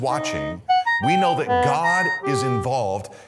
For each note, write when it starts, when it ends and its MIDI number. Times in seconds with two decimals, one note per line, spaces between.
0.09 0.51 63
0.69 0.79 78
0.86 0.97 82
1.03 1.34 79
1.46 1.71 59
1.84 2.15 82
2.23 2.63 67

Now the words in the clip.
watching, we know that God is involved